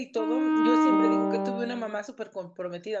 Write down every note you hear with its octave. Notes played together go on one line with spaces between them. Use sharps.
D#4
G3